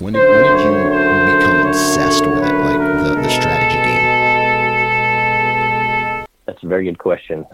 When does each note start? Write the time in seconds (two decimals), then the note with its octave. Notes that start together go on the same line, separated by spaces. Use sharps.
0.14 F#2 D3 F#3 A3 C5
0.52 C#5
0.89 C5
1.64 C#5
2.39 B4
2.77 A#4
3.14 B2 G#3 A4